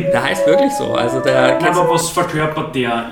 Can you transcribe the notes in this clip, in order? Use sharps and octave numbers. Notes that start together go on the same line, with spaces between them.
C#5
E4
C#5
G#5
D5
E4
D5
E4
A5
A5
B4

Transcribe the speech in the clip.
Also, der heißt wirklich so. Also der, Na, aber was verkörpert der?